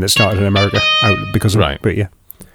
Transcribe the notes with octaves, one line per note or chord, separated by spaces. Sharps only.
C#5
D5
D#5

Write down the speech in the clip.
that started in America out because of Right. it. But yeah.